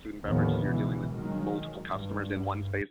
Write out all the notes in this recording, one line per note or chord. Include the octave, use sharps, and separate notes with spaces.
D#2 A2 D3 D#3 F3 B3
C#2 B2 E3
D#3 F#3 G#3
G2